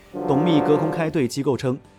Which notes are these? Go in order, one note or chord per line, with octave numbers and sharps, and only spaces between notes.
G2 D3 F3 F#3